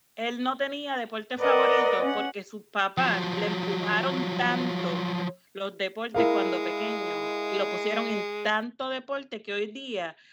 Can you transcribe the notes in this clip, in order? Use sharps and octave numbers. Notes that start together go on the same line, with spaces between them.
A#4 B4 D5 D#5 F#5
C#4 F#5
F3 F#3
G#3 E4 A#4 F5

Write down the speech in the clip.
él no tenía deporte favorito porque sus papás le empujaron tanto los deportes cuando pequeño y lo pusieron en tanto deporte que hoy día